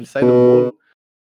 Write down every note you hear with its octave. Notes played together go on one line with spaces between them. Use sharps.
B2